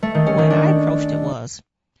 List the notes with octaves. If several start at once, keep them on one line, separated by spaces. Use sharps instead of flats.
A3
D#3
C#4
D#3
D4